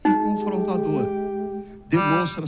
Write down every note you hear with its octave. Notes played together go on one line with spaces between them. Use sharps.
G#3 D#4
G4
G3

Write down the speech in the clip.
e confrontadora, demonstra